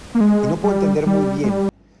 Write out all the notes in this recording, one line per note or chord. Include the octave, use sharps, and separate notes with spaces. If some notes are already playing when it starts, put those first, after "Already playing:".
A#3
G#3
G3
G3
G#3
G3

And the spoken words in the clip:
y no puedo entender muy bien